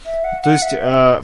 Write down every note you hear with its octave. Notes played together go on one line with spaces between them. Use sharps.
E5
F#5
F#5
E5